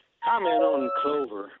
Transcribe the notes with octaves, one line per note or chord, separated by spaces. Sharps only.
A#5
F5
C#5
E6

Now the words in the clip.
comment on clover.